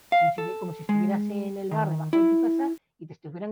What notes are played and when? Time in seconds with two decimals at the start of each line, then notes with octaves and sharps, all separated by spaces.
0.12 F5
0.38 A4
0.89 G#3
1.71 D#3
2.13 E4